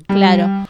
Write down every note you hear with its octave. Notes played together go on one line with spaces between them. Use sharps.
G3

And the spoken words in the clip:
Claro.